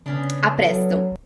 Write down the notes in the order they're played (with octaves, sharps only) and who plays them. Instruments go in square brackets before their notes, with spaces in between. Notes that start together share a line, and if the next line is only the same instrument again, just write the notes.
[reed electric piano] C#3 [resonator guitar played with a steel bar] B3 C#4 D4
[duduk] F#3 [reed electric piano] A4 B4